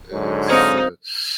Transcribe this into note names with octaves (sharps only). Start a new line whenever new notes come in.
G#2 D3 F#3
C4 D#4 C5 G#6